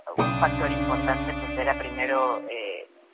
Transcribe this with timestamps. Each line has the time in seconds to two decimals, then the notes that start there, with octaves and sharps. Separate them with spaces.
0.18 B1 C#3 D4 G5 D#6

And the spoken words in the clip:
un factor importante pues era primero eh,